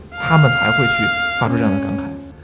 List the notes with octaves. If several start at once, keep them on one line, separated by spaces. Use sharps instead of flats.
F5
C#4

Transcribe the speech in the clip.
他们才会去发出这样的感慨。